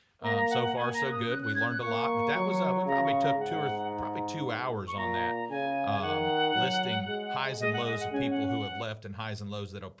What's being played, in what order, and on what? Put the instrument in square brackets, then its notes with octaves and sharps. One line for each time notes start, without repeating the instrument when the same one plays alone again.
[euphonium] A#3 [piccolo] A#5
[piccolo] A#5
F#5
F#5
[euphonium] A#3 [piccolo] G#5
[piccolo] A#5
F#6
D#6
[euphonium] C#4 [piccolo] F#6
[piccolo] F#6
G#6
F#6
[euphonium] A#3 [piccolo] C#6
[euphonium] F#3
[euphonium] C#3 [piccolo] A#5
[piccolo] C#6
A#5
[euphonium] G#2 [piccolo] F#5
[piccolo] C#6
[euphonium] A#2 [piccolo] A#5
[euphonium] C#3 [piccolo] G#5
[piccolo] G#5
[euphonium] D#3 [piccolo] F#5
[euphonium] F#3
G#3
[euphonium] G#3 [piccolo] D#5
[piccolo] F#5
D#5
F#5
[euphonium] C#4 [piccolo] G#5
[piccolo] F#5
F#5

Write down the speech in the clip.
Um, so far, so good. We learned a lot, but that was uh, we probably took two or th- probably two hours on that, um, listing highs and lows of people who have left and highs and lows that